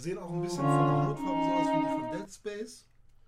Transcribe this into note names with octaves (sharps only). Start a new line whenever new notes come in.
F3
D3 C#4 F4
C#4 D#4